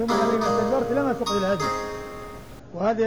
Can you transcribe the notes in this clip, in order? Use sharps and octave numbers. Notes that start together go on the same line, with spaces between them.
C3 D#3 G3 G#3 A#3 E4
A#2 G#3 D#4
A#5 C#6 D#6
C4 C#4 D#4 G#4